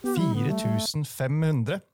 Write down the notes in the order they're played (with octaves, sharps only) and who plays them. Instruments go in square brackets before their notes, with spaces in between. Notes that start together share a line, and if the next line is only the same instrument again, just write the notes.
[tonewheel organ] B3 [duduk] G4
[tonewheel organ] G3 [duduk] E4
[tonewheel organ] D3 [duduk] B3
[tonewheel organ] G3 [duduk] A3
[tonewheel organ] G3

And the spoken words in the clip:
4500.